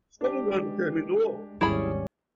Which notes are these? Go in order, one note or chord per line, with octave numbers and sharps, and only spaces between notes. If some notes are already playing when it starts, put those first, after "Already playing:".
G#3 D4 G4
G#1 D#2 G3 C#4 E4 G#4 B5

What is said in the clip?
Como o ano terminou,